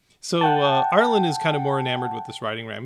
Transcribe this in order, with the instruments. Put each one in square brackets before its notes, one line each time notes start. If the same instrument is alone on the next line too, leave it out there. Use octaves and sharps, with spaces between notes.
[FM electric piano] F#5 G5 A5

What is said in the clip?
So uh, Arlen is kind of more enamored with this riding ram.